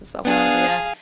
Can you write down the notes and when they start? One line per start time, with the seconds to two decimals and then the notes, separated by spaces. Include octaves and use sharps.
0.25 B3 D4 G#4 F5